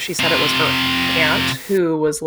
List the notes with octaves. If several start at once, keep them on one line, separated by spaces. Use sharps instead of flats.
C3 F4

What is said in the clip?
She said it was her aunt who was mm-hmm.